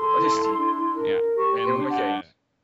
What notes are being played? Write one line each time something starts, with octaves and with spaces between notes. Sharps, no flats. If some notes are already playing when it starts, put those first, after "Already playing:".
Already playing: A4 C6
E4
D4
A#4
G4 C#6
C6
D4
F#5